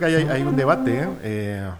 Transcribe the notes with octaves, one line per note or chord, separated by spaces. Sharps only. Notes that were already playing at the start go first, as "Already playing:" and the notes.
D3
D#3
F4
C4